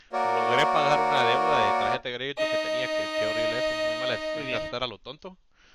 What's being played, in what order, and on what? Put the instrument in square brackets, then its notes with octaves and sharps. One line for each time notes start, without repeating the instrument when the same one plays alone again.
[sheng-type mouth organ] A#3 F#4 A#4 C#5 D5
[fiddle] D#4 D#5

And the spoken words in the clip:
logré pagar una deuda de tarjeta de crédito que tenía, que qué horrible eso, muy mala decisión gastar a lo tonto.